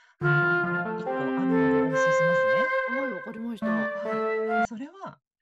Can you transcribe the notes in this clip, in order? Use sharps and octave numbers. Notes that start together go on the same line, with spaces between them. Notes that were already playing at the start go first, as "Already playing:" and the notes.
D3 F4
E3
F3
A3
C4 G4
A4
C5
A3 D5
A3 E5
F5